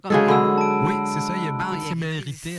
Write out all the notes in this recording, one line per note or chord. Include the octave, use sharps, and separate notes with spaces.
C#3 G#3 F#4 G#4 A4
D3 F#3 B5 E6
A5 D7